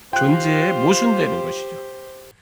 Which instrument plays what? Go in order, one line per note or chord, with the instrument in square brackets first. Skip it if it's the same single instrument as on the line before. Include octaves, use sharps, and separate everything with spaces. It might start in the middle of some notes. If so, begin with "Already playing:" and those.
[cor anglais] F4 [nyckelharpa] G4 C5 [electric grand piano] G5 F#6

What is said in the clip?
존재에 모순되는 것이죠.